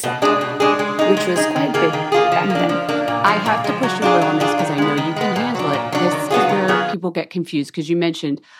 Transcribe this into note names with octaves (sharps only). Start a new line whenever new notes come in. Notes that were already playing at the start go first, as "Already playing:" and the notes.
B2
G#3 D4 G#4
B2
G#3 D4 G#4
G#3
D#4 G#4
G#3
D#4 G#4
D#3
A#3 F4 G#4
D#3
A#3 F4 G#4
F3
A#3
D4
F3
A#3 D4
A#2
F3 G#3
A#2
F3 G#3
F#3
D4 F4 G#4
F#3
D4 F4 G#4
D#3
G#3 B3
D#3
G#3 B3
A#2
F#3 D4
A#2
F#3 D4
D#3
F#3 B3 F4 G#4
D#3
F#3 B3 F4 G#4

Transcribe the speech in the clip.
sector, which was quite big back mm-hmm. then. I have to push you a little on this because I know you can handle it. This is where people get confused because you mentioned